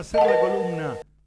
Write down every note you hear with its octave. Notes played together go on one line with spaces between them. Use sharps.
A#4 B4 D#5 F#5 A5